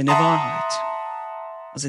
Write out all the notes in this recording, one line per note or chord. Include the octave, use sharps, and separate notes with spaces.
E5 F#5 A5 A#5 C6 D#6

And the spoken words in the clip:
in der Wahrheit. Also